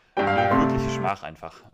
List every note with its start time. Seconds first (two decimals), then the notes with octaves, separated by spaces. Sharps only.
0.17 G2 G3 G5
0.27 F5
0.38 G5
0.51 C3 A3 C6